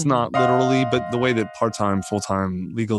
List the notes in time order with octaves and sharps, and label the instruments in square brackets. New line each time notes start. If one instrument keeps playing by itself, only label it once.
[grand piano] D#5 F5 F#5 C6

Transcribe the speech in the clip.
mm-hmm. not literally, but the way that part time, full time legal